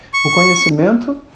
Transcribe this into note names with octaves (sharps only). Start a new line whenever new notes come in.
C#6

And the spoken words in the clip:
O conhecimento